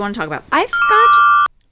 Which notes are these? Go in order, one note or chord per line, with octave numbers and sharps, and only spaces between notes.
F6
D6
F#6